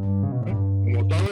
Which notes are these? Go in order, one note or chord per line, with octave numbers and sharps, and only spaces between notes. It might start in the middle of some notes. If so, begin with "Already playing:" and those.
Already playing: G2
C#3
B2
A2
G2